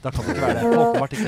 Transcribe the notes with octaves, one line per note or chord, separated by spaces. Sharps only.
F2
A#3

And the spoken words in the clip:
Da kan det ikke være det. Åpenbart ikke.